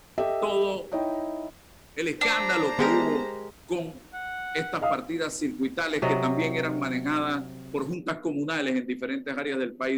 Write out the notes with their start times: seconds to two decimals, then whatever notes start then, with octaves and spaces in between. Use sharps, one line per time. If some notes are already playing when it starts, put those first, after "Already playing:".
0.18 G4 A4 D#5 E5
0.92 D#4 E4 C#5 D#5 G5
2.21 D4 C5 A#5
2.79 G#3 B3 G4 A#4
4.13 F#5
4.81 D#5 F5 D#6
6.02 C3 F#3 D#5